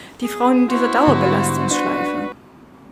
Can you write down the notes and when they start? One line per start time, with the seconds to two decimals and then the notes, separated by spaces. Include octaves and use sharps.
0.24 G#4
0.69 B3 E4 F#4 C5
1.07 G#2 D3 G3
1.71 D4 F#4 B4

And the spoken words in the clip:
die Frauen in dieser Dauerbelastungsschleife.